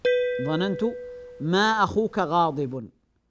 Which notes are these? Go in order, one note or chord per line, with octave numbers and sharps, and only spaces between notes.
B4 G6 B6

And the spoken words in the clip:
ظننت ما أخوك غاضب.